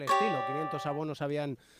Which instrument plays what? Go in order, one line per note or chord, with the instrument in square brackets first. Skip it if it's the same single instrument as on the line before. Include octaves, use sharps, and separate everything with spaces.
[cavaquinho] G4 C#5 D5